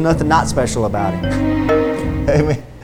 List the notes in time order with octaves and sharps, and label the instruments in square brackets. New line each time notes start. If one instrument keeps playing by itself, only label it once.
[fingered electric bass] D#2 C3 [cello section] A2
[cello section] F3 E4
[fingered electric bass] G1 [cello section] C4 C#4 D#4 [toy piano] C#5
[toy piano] A#4 D#5
[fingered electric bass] F#1 B1 E2